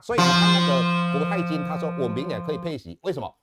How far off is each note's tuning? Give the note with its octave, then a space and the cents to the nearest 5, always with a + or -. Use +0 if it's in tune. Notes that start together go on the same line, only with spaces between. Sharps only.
F3 -10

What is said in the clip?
所以你看那个国泰金，他说我明年可以配息，为什么？